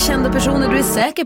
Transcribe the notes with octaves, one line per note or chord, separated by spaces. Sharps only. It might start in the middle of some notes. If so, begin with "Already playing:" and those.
Already playing: D#3 F#3 A3
D#3 F#3 A3 G4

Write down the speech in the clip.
kända personer du är säker